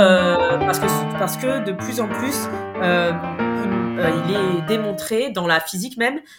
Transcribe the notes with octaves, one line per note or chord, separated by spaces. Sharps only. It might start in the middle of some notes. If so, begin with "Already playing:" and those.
C4 D4 D5
A5
A#4 A#5
D3
G4 G5
D#3 A3 A4
D#3
D#4
A2
G2 A#3 A#4
A3 A4
G2
G4
A3 D4 A4
A#3 A#4
F2
C4 C5
A#2 A#3 A#4
A#2
D#3 C4 C5
D#3
D#4 D#5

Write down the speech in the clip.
euh, parce, que, parce que de plus en plus, euh, il, euh, il, est démontré dans la physique même